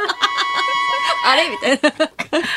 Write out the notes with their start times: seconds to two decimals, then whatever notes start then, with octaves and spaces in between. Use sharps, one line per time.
0.16 B5 C#6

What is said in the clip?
あれ？みたいな。